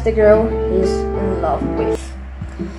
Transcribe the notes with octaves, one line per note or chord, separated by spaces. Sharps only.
A2 A4
A4
A3
G4
A2 A4
E3
A4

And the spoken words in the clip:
the girl he's in love with.